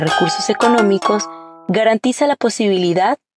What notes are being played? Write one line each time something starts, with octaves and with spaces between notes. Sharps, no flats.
B2 G#3 G#4 G5
A#3 G4 A5
F4
E3 C#6